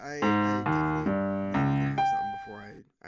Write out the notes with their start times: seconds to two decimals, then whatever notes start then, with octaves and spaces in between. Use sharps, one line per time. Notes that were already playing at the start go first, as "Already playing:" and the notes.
0.22 G#2
0.66 D#2
1.06 G2
1.54 C#2
1.98 G5